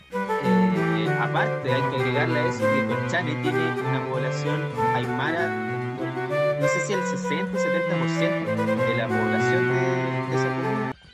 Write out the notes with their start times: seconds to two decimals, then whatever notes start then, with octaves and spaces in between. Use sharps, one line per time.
0.12 G3 B4
0.28 A4
0.43 F#3 A4
0.74 E3 G4
1.05 D3 F#4
1.36 C5
1.66 C3 B4
1.98 B2 G4
2.14 A4
2.28 B4
2.59 A2 C5
2.90 B2 B4
3.21 B2
3.44 F#4
3.52 G4
3.76 G4
3.83 C3 A4
4.14 D3 C5
4.45 B4
4.76 B2 A4
5.03 G4
5.07 F#4
5.26 E4
5.37 A2 F#4
5.68 B2
5.99 C3 E4
6.15 F#4
6.30 D3 D5
6.61 C5
6.92 F#3 B4
7.23 B4
7.53 C5
7.84 E3
8.16 D5
8.46 A2 C5
8.57 B4
8.67 C5
8.77 B2 C5
9.08 A2 F#4
9.39 B2
9.70 C3
10.31 C3 G4
10.62 A4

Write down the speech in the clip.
Eh, aparte, hay que agregarle a eso que Colchane tiene una población aymara, no, sé si el 60 o 70% de la población de, de esa comuna